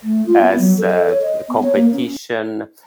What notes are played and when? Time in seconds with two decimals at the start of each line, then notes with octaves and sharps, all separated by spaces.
0.03 A3
0.26 F4
0.42 B3
0.59 F#3
0.78 A4
0.90 A4
1.10 C#5
1.22 D#5
1.49 B3
1.63 C#5
1.76 A#3
1.93 C#4